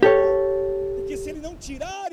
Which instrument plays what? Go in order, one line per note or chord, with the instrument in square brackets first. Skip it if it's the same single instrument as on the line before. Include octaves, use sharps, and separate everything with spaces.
[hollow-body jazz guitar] G4 A4 C#5